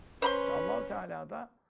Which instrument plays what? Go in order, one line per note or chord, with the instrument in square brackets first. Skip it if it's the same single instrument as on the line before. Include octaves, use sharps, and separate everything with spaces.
[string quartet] C#4 [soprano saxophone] B4 [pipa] C5 B5 C6